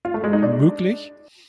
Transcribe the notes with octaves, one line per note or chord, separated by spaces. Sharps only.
F4
A3
G#3
D#4
D4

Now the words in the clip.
äh, möglich,